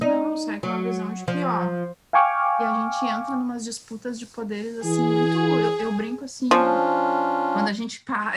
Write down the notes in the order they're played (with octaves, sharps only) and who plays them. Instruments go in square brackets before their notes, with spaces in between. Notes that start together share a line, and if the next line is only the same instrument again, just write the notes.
[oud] D#4
F#3
F3
[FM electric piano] F5 G5 G#5 C#6 D6 F6
[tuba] E3 [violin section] G#4
[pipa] F3 [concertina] C#4 D4 F4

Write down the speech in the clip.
Não, eu saio com uma visão de que, ó, e a gente entra em umas disputas de poderes assim muito eu, eu, brinco assim quando a gente